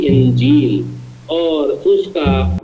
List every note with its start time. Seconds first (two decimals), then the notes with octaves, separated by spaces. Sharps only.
0.09 B2 F#3
2.25 E2 F#3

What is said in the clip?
इंजील और उसका